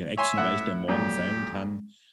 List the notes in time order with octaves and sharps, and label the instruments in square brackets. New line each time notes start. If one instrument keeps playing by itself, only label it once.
[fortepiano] C#5 G#5 C6 [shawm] E5
[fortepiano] A2 E4 F#5
[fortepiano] F2 A#2 F#3 [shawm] G4